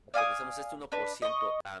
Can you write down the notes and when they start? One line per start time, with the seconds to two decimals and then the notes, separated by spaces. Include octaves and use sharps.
0.14 D5 F5 G#5 D#6
0.92 D4 B4
1.22 D#5 C#6